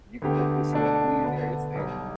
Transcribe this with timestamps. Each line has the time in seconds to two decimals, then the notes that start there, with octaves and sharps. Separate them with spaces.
0.22 D2 D3 B3 G4
0.73 B2 A3 D4 A4
1.24 D2 D3 B3
1.75 B1 B2 G3